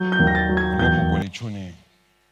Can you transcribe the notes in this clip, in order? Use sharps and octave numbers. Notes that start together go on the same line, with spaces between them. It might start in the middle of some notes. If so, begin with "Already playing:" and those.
Already playing: F#3 G6
G6
D#2
A#6
A6
F#3
G#6
E2 G6